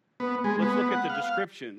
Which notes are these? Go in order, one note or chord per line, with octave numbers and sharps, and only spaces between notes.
B3
G#3
B3
F#5
F5